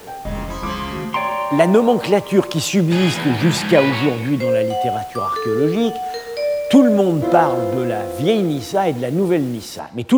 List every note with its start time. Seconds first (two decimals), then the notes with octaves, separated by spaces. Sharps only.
0.07 G5
0.25 F1 A#2 C#3 E3 D#5
0.48 F3 E4
0.62 C#2 C#3 F3 E4 C6 D6
0.91 D#3 A3 F#4
1.14 C#5 D5 G5 A#5 C6
2.93 D2 G#4
3.14 E2
3.38 C#2
3.58 G#2 F3
3.75 A#2 B4
3.92 F#4 C#5
4.40 C5
4.70 F#5
5.15 D6
5.36 A4
5.84 F#5
6.14 A#4
6.37 D5
7.21 B3 E4 F4 C5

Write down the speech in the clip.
la, nomenclature qui subsiste jusqu'à aujourd'hui dans la littérature archéologique. Tout le monde parle de la vieille Nissa et de la nouvelle Nissa, mais tout